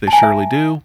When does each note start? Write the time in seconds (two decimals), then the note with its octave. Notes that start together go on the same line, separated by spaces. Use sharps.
0.08 A5
0.13 G#5
0.18 A#5
0.23 E5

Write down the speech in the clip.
They surely do.